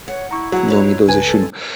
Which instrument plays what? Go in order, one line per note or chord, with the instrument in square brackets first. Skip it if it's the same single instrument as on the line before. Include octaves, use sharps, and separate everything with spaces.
[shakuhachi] C#5 [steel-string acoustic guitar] F#5
[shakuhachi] E4 [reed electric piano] A#5 C#6
[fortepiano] F#3 [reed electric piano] F#4 [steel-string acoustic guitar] F#5 A#5
[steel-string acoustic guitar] G#3 C#5 A#5
[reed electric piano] C#2 [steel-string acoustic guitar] B4 A5 [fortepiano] G#5
[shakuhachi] A4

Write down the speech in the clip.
2021.